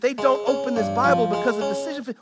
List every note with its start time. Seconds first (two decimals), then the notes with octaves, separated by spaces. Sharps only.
0.18 G#3
0.47 C#4
0.76 G2
1.04 F3
1.33 G#3
1.61 C#4